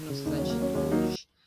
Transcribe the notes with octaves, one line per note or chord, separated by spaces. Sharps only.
C#3
D#2 D#4
F#3 C#4
A#3
F#3 C#4
D#2 C#4
F#3 A#3 D#4